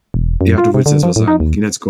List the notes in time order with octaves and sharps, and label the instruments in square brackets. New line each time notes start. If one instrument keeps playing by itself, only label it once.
[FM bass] E1
F#2
F4
C3
D3
F3
A2
D#4
D#2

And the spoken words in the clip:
ja, du willst jetzt was sagen. Let's go.